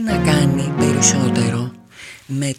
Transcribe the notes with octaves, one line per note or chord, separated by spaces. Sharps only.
D#2 C#3 F3 F4
G#2 F#3 A#3 F#4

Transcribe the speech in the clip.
να κάνει περισσότερο με